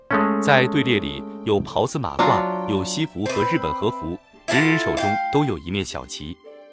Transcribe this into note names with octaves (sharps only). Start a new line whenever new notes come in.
G#3 A3 C#4
F#3 D4 F4 F#4
C4 B4
E4 F4 A4 F#5
F5 G5